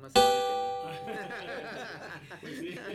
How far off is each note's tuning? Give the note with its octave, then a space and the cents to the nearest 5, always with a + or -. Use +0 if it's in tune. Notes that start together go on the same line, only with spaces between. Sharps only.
G4 +0 B4 +0 G#5 +30